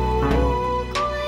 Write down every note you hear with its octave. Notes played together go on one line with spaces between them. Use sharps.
C#3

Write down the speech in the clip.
如归